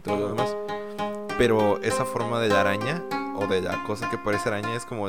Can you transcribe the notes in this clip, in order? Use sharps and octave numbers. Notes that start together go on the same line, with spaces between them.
G#3
G#3
G#3
G#3
G4
G4
C4
G#3
C4
G4
C#4
F4
F4
F4
F4
F4